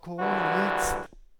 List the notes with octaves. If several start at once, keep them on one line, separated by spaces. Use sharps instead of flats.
A#1 G2 D3 E3 F#4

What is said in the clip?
Corona, jetzt.